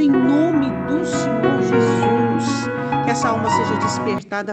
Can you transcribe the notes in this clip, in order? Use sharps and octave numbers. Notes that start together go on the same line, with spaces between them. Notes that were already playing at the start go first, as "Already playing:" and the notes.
Already playing: F#3 B3
C#3 F#4
B3 E4
B3
E2
F#3
B3
B3
C#3 E4
C#3
A#2 F#4
F#3
A#2 A#4
C#4
A#3 G#5
A#2
C#4
C#4
B3
C#3
C#3 G#5
C#3
G#2 C#6
G#2
A#5
F#3 B5
C#4
B2 C#6
B2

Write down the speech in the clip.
em nome do Senhor Jesus que essa alma seja despertada